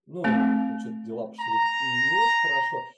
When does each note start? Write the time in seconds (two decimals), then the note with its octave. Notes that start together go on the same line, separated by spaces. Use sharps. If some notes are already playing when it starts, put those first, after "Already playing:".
0.24 A3 C4
1.40 A#5